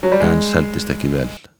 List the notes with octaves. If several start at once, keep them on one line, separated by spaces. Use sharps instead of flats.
F#3
G3
G#3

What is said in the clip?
en seldist ekki vel,